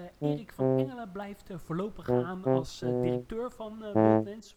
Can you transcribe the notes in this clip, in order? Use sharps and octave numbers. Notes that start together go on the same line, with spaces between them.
D3
C3
B2
C3
B2
A2